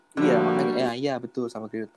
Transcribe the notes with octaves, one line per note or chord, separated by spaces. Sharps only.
D3 F3 G3 A#3 F#4